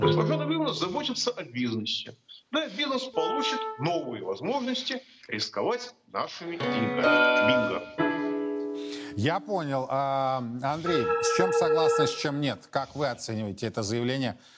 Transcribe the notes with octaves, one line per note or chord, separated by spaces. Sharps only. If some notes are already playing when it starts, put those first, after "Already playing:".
D#3 F4 G#4 A4 B5
A4
C#3 B3
D4 F#4 B4 D#5 F6
D4 E4 G#4 B4
A#4 G#5 E6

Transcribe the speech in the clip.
Госпожа Набиевна заботится о бизнесе. Да, бизнес получит новые возможности рисковать нашими деньгами. Бинго. Я понял. А, Андрей, с чем согласны, с чем нет? Как вы оцениваете это заявление